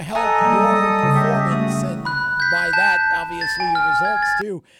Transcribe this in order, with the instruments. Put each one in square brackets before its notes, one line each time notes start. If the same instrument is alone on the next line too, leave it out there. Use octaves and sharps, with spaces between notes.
[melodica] A4 D#5 D#6 [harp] G#5 A#5 F#6
[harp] G3 A#3
C#3
[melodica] G4 D#5 E5
[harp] A3 [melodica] F#4 D#6
[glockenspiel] B5 F#6
G6 B6
A5 G6
A6
G#5
F6
G#6
A6